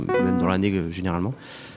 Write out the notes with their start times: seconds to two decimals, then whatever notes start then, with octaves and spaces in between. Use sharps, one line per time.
0.09 F#4
0.14 B4
0.19 B3